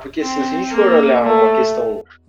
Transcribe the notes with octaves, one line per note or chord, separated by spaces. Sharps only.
C4
A#3
A3